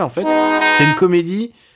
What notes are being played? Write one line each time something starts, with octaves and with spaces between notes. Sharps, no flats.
B2 G#3 B3 D#4
D#4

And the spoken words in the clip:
en fait. C'est une comédie